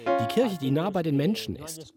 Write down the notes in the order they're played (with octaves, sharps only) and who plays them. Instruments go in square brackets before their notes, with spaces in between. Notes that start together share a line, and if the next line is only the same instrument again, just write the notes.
[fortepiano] C#4 F4